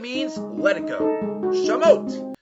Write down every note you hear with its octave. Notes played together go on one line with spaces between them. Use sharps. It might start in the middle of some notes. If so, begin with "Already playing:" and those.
D#4
G#3
D#4
D#4
D#4 A4
G#3
F#4
D#4
G#3
C4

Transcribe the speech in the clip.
means let it go. Shamot.